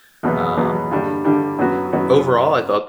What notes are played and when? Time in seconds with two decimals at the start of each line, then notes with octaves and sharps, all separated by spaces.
0.23 E2 B2 F#3 B3
0.57 E2 B2 F#3 B3
0.91 G2 D3 G3 D4
1.24 G2 D3 G3 D4
1.59 F#2 F#3 B3 F#4
1.93 F#2 F#3 B3 F#4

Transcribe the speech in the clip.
um overall i thought